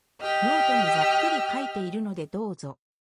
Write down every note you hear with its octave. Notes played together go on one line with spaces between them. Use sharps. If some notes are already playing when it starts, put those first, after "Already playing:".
G4 D#5 G5 F6